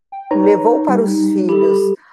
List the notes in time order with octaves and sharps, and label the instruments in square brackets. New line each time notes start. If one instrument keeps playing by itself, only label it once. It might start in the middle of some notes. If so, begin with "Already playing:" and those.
[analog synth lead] G5
[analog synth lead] D#4 [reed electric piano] B4 C#5 A#5
[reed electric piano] G3
[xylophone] G4 A4 [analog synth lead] B5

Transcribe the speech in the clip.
levou para os filhos